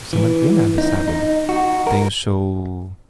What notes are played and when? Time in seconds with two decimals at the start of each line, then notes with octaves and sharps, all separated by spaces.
0.13 E3
0.78 D#4
1.08 D#4
1.49 F#4
1.87 A#4